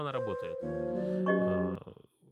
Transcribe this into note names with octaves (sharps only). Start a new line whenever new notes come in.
B4 C5
D#2 F3 C#5
F#3 D5
C#4 G4 B4 D#5 C#6